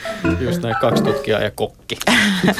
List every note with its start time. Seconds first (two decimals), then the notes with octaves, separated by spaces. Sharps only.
0.05 E5
0.24 F2 E4 F6 D#7
0.47 F3
0.71 G5 E6 F#6
0.91 D3 D#3 G3 A3 F4
1.05 G4 G#4 C#5 D5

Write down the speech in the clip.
Just näin, kaksi tutkijaa ja kokki.